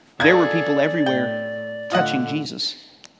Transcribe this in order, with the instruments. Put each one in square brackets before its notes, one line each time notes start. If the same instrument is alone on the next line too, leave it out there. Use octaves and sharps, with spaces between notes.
[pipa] G#3 A#3 [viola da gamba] G#4 A4 [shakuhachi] D5 [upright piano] G#6
[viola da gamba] A2 [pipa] G5
[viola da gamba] A2 D3 [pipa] F4 D#5 F#5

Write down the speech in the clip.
There were people everywhere touching Jesus.